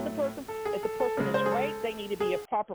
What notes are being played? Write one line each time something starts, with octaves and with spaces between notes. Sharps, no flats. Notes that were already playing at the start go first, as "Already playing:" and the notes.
Already playing: A2 F#3 A3
A4
G#4
A4
A4
C#3 G#3
C5
G#4
A4
G#4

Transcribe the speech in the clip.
the person? If the person is raped, they need to be a proper